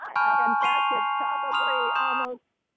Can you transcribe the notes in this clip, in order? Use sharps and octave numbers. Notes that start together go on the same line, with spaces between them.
G#5 A5 B5 C#6 F6 G6
C6 C#6 C7 D#7 F7
A#5 C6 D#6 F6 F7
C6 D#6 G6 E7